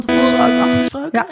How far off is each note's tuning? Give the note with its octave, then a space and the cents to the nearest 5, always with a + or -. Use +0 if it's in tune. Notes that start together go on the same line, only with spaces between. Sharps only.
B3 +10 E4 +0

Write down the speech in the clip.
tevoren ook afgesproken?